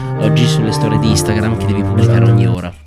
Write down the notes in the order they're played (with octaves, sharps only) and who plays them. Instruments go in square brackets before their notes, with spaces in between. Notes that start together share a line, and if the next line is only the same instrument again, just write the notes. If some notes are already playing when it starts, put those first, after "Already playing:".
Already playing: [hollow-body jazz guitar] C3
[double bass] D#3
D3
F2
G2
A#2